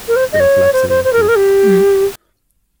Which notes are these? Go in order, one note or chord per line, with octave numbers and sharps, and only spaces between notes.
A#4
C5
D#5
C#5
C5
C5
C5
A#4
G#4
A#4
G4